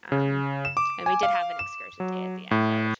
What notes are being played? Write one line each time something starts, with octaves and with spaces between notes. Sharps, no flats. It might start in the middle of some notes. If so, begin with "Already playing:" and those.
C#3
E7
D6
G#5
F5
E7
F#3
A2